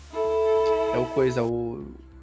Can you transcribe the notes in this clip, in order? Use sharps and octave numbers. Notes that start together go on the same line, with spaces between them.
E4 A4